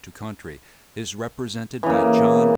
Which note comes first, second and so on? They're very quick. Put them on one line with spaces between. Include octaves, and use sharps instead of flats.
E3 C#3 A#3